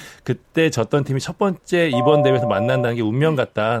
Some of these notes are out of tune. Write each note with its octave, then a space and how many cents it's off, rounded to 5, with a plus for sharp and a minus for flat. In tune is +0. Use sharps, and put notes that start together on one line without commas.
D5 +0 F#5 +0 C6 +0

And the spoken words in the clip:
그때 졌던 팀이 첫 번째 이번 대회에서 만난다는 게 운명 같다.